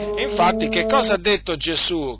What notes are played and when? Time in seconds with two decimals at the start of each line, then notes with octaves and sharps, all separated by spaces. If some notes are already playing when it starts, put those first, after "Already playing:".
Already playing: G#3
0.35 A3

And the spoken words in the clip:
infatti che cosa ha detto Gesù?